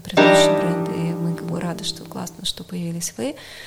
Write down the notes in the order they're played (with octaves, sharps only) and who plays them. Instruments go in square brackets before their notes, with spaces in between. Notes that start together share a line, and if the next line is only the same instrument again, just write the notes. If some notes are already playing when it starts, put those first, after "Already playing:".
[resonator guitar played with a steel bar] E3 G3 D4 D#4 G4 A#4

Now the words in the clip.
предыдущие бренды, и мы как бы рады, что классно, что появились вы.